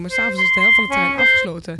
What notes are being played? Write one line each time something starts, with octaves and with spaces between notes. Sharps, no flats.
C5
C6
C6
C#4
C5